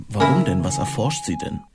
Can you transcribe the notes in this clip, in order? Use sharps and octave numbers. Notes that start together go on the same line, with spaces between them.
C#3 E3 A#3 E4 G#5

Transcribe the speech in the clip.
Warum denn? Was erforscht sie denn?